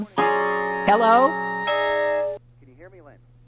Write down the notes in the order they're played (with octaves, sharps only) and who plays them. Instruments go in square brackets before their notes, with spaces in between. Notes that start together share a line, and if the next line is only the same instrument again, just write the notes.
[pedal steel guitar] F#3 C#4 D5 [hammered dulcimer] G#4 C6 C#6 [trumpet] A#5
[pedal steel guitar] D#4 G#4 E5 [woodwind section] D5